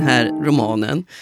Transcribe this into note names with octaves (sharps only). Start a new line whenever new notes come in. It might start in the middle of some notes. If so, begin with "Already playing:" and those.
Already playing: D#3 A3 D#4 G4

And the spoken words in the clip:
här romanen,